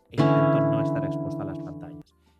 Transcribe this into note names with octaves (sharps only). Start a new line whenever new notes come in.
D3 E3 C#4 E4